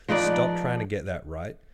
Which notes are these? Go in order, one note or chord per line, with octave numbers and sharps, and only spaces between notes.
F3 D#4 B4 D5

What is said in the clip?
Stop trying to get that right.